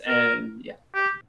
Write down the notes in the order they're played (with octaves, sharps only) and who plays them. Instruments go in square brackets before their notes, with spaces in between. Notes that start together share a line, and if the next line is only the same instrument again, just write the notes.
[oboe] A#4
G4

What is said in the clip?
And yeah,